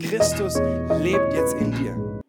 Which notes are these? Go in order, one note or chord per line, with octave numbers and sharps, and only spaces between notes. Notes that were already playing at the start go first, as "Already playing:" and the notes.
Already playing: E3
E1 D#5
E2 C#5
E3 D#5
C#5
C#3
B4
A#1
G#2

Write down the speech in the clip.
Christus lebt jetzt in dir.